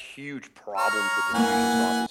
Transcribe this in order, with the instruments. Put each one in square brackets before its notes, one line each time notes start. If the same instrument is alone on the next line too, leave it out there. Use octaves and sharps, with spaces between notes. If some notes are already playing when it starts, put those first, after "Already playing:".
[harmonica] C#5 A#5 F6
[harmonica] E3 F#5 G#5 [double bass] A#3